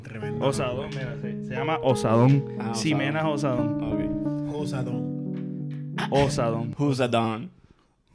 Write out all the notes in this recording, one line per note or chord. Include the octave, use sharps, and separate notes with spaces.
D3 G#4
G#3
D3
G#3
B2 A#4
G#3 G#4
B2
G#3
D3 D#4
G#3
D4
D3 D4
G#3 D#4
D3 D4
F#3
D3 B3
F#3
D3
F3 G#3
D3 D4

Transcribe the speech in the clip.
Tremendo. Osadón mira, se, se llama Osadón Ah, Osadón. Osadón Ok. Josadón. Osadón Who's a don?